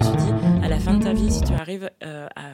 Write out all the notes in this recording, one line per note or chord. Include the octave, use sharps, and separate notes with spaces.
A2
D#3
A2
F3
F#2
G#1
G#3
A3
G1
D#2
C2